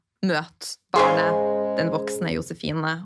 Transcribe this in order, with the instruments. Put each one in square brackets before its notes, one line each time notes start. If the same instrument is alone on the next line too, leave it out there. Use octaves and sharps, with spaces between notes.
[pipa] C#3 C#4 C6 [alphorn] G#3 [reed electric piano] G#4 C5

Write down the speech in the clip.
møter barnet den voksne Josefine,